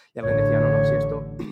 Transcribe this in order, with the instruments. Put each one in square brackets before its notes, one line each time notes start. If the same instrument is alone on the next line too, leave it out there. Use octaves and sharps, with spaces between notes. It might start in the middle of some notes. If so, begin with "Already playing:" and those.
[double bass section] A1 D3 [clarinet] C#5